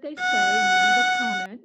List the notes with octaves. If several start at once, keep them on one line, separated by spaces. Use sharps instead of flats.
F#5